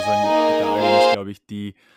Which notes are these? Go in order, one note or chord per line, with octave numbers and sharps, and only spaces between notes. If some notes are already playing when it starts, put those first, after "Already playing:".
Already playing: D#5 G#5
A#3 D#4 G#4
A#3 F4 G#4 C5 F5